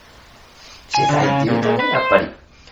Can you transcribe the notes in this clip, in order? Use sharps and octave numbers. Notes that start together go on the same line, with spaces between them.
G#5
D3
C#3
A#2
A#2
B4
C5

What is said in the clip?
震災っていうとね、やっぱり